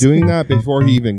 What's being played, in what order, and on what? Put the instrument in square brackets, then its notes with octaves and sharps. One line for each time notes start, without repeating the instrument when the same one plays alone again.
[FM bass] G2
A2
A#2